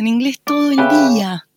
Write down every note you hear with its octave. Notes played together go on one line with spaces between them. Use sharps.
D5 D6
C#3 G4 B4 E5 G5